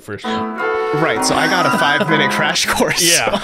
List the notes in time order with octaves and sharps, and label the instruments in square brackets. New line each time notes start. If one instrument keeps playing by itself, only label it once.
[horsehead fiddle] A3 [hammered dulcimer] B3 E4
[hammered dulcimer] B3 F5 [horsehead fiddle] F#4 A4
[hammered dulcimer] D#3 F#3 [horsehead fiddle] C4
[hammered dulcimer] D#5 B5
[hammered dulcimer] F3 E4 B4 [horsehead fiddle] G#3 B5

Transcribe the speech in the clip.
first one. Right. So I got a five minute crash course Yeah.